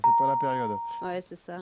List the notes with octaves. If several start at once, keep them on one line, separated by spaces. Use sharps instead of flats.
A#5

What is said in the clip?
C'est pas la période. Ouais, c'est ça.